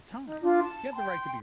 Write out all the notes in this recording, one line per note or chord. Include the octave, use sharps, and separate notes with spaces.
D#4
D4 F4
A5
G5 C6